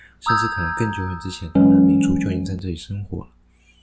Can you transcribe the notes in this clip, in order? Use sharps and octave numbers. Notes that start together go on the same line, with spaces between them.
A#5 D#6 E6 G6 G#6
E3 F#3 G#3 C#4